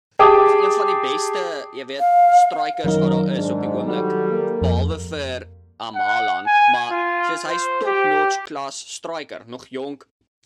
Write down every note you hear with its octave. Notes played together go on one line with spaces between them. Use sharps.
G4 G#4 G5 A5 D6 D#6
F5
F#2 D#3 F#3 D#4 A#4
G#2 D4
G3 F#4 A4
A#3
F2
F#5
G#5
F4
C5
G4